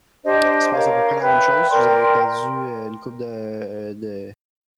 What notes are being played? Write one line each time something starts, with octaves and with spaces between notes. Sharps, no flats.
D4 G4 C5 D#5
A#4 C#5 F5
B4 E5 G5
A#4 D5 G5 C6